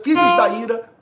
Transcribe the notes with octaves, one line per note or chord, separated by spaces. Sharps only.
F4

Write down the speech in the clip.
filhos da ira,